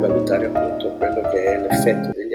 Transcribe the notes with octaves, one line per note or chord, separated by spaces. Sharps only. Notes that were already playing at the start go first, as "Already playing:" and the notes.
Already playing: A#2 G3 C4 D#4
C#5 D#5
D5 E5
D#5 F5
D#5 F5
D5 E5
D#5 F5
C3 E3 G#3 C#4 F5 G5